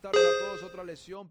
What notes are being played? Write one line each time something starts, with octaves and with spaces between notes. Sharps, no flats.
G#4 C5